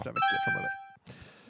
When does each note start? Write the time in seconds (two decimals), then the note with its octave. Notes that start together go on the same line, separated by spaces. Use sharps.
0.16 E6
0.22 G5
0.28 G#6
0.33 G5